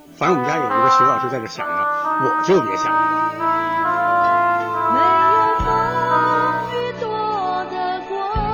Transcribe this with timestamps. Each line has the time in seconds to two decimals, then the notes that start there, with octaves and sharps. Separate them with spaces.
0.24 B3
0.70 C4
1.59 D4
2.05 D#4
2.50 D#4
3.40 E4
3.85 F4
4.75 E4
5.65 E4
6.10 D#4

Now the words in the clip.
反正我们家有一个徐老师在这想着，我就别想了吧。没有